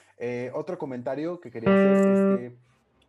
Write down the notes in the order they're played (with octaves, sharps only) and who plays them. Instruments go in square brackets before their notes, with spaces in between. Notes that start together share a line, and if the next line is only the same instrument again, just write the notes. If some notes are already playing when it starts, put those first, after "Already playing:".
[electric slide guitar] G3